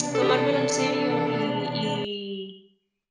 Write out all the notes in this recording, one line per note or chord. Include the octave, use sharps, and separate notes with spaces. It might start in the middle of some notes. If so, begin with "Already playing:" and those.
Already playing: C3 E3 B3 D4
A4
G4
A4